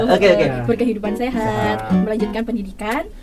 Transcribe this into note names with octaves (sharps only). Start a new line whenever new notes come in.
B2 A#3 F4 A#4
A#2 G#3 D4 F4 G#4
G#3 D4 F4
G#3 D#4 F#4 A#4 D5
A#3 D4 F4
G#3 D#4 G#4 D5
F#3 D4 F#4 D5
G#3 B3 F4 A#4